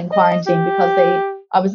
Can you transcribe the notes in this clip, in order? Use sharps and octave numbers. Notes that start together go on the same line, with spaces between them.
D#5
G4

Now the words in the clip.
in quarantine because they, I was